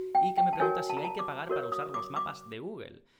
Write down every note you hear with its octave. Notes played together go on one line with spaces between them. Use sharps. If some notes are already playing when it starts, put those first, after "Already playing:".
Already playing: F#4
G5
G5
A5
F#4 A#4 C#5 G#5
A5
A#5
A5
D6
F#4 A#4 C#5
D#6
D6
D6